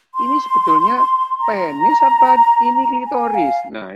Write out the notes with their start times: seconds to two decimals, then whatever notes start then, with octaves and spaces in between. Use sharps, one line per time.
0.15 C6
1.40 A#5
3.06 G#5
3.34 F5